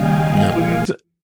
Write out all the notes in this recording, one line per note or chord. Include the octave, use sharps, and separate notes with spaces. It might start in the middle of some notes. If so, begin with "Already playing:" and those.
Already playing: D#2 C#3 G3 D#5 F5 G5 G#5
A#2 G#3 F5 G#5